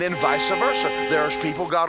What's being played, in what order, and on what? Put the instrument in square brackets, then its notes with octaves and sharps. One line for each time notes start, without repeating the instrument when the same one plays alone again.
[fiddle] C4 G#4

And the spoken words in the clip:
then vice versa. There's people God